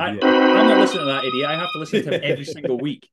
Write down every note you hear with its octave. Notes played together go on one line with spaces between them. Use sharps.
C4 D#4 F#4 B4 C5 B5
D#6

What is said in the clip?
I, yeah. I'm not listening to that idiot. I have to listen to him every single week.